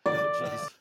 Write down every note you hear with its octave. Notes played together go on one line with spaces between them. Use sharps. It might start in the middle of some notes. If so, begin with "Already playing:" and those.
D5